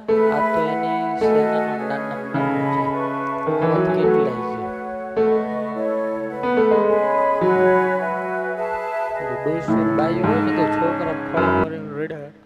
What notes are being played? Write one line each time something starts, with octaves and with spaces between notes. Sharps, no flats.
A3 G#4 B4 E5 B5
E4 B4 F#5
A3 F#4 A4 D#5 G#5
C#4 G#4 B4
C#3 A4 D#5 G#5 B5
B4 E5 A5 C#6
D#3 A4 E5 G#5
E3
F#3
F#3
A3 B4 F#5 C#6
F#4 A4 C#5 F#5
A3 B4 D#5 F#5 C#6
E4 A4 C#5
B4 F#5 B5
B3
A3
G#3
G#4 C#5 G#5 B5
F#3 F#4 C#5 G#5 B5
F#4 B4 E5 G#5
G#4 B4 E5 A5
G#4 B4 D#5
A2 E4 A4 C#5
G#2 D#4 A4 D#5 A5
C#4 G#4 C#5
F#2 E4 B4 E5 B5